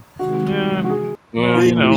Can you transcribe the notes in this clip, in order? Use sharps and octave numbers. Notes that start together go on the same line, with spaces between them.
C3 D#3 G#3 F#4
F#4
G#4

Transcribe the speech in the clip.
Yeah. Well, you know.